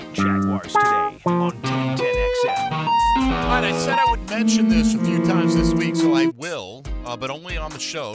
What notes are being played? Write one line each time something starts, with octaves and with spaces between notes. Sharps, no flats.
G2
G#4
F3
C3
B4
G5
D#3
A#5
C4
E2
A#5
A3 A#3
E3 F3 A#3
E4